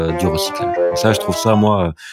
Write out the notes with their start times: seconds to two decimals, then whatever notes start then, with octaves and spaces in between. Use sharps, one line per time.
0.08 F3
0.23 G3
0.46 D4
0.59 F4
0.76 F2
0.90 F3
1.06 C2
1.17 G#3
1.31 E4
1.51 F#5